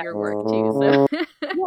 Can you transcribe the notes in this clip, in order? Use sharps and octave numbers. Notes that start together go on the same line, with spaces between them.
G#2
A2
C#3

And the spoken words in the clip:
in your work too so yeah,